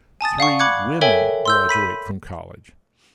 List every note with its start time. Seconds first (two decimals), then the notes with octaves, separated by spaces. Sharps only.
0.21 G#5 A5 D#6 A6
0.38 D5 F5 F#5 C#6
0.59 B5 D6 F#6 G#6 C#7
1.01 A4 A#4 C#5 E5 G5 G#5
1.46 C6 E6 G6
1.69 B5 B6 D#7